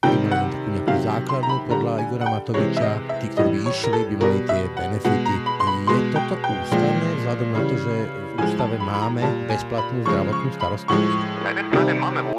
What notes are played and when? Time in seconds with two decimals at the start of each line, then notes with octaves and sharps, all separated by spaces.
0.03 C3 D#3 G3 G5
0.31 F#5
0.87 C3 D#3 F#3 F5
1.29 C6
1.43 A#5
1.49 B5
1.70 D3 G3 A#5
1.98 G#5
2.21 F#5
2.26 G5
2.54 C3 E3 G#3 C#5
2.77 E5
2.82 D#5
3.09 E5
3.37 A2 E3 G3 D#5
3.66 C#5
3.83 A#4
3.93 A4
4.21 B2 G3 A#4
4.49 E5
4.77 F#5
5.04 B2 G#3 F#5
5.25 A#5
5.46 B5
5.60 C6
5.67 B5
5.87 B2 G#3 C6
6.16 G5
6.44 G5
6.71 A#2 F3 G#3
7.55 C#3 E3 G3
8.38 A2 F3 G#3 G#5
8.59 A5
8.80 B5
8.94 B5
9.02 A#5
9.22 A#2 G3 A5
9.50 G#5
9.78 B5
10.06 C#3 F3 G#3 C#6
10.33 C#6
10.61 B5
10.88 A2 F3 G#3 C#6
11.73 C3 D#3 G3